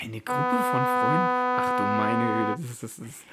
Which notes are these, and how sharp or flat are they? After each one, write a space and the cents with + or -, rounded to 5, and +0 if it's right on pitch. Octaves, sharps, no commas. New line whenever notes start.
B3 +20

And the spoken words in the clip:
Eine Gruppe von Freunden? Ach du meine Güte, das ist, das ist.